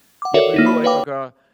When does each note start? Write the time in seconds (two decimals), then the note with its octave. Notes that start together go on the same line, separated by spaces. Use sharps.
0.22 F#5 D6
0.34 F#4 A4 A#4 C#5 D5 E5
0.54 A#3 D#4 E4
0.66 B5
0.84 B4 C#5 F5 G5 D6